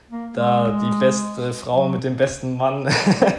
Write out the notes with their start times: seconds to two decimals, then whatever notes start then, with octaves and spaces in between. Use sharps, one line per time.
0.10 A#3
0.33 G#3
1.70 F#3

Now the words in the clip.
da die beste Frau mit dem besten Mann